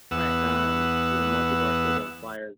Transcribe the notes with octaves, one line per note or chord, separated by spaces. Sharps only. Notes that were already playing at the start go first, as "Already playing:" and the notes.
E2 B3 F#5 E6